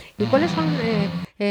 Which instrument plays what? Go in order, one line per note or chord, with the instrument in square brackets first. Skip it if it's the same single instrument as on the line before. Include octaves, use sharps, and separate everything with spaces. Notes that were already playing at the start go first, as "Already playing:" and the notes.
[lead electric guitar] A#2
A2
G2
F2
E2
E2
F2
F2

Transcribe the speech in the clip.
¿Y cuáles son eh,